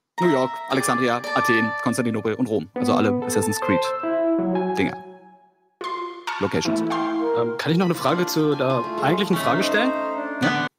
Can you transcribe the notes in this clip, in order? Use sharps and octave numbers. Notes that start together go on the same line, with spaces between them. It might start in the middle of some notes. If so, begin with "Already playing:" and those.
E5 A#5
G4 G#4 D5 D6
D5 A5
B3
A4
A5
C5
E6
E4
F#3
G#5
F4 C6
A5 C#6 F6
E3 A3 E4
F5 G5 C6
A#4
B5
F4
D4
G5
G#5
F4
A3
G#3
A3 C#4
D#4 C5
D4
D3 B3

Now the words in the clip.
New York, Alexandria, Athen, Konstantinopel und Rom. Also alle Assassin's Creed Dinger. Locations. Ähm, kann ich noch eine Frage zu der eigentlichen Frage stellen? Ja.